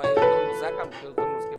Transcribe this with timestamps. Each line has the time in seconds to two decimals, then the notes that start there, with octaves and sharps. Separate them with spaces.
0.04 C#5
0.17 A4
0.22 B4
1.18 A4